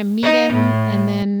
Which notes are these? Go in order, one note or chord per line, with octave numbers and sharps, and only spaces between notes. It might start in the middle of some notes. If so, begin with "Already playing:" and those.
D#4
A2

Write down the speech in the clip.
to meet him, and then